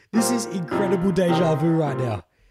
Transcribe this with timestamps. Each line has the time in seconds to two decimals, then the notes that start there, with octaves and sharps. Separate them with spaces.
0.14 A#2 G3 A#3 G4 C5
0.71 F2 C3 F3
1.28 C3 D#3 C4 D#4
1.86 A#2 G3 C4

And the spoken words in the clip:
This is incredible deja vu right now.